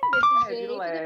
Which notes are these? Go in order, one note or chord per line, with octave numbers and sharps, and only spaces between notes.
B5
F6
D6